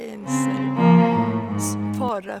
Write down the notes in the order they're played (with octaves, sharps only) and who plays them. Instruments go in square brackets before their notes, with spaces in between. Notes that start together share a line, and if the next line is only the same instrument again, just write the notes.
[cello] C#3 C4
F3 A#3
A2
G#2